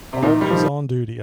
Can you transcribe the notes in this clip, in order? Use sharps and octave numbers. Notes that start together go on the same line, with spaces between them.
C3
A#2 D#3 D#4
D#3 G3
F3